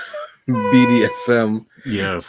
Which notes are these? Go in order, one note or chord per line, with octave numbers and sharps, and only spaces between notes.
B4